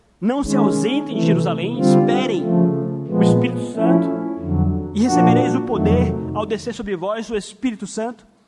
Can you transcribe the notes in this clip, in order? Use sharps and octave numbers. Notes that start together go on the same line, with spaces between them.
D#3 G#3 C#4
C3 E3 A3
D3 G3 C4 F4
C#3 F3 A3
A#2 F3 G#3 B3
F3 A3 C#4 E4
F2 D3 F#3
A#2 F3 A#3 D4 F#4
F2 C3 D#3 F#3 A3